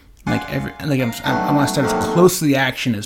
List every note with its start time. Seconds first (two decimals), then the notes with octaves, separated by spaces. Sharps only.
0.27 D5 F5 F#5 G#5 C6
1.00 F5 A#5
1.24 F#3 G3 A3 B3 D4 D#4
1.82 F2 A2 C3 D#3 F#3 A#3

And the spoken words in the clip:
Like every like i'm, I'm i want to start as close to the action as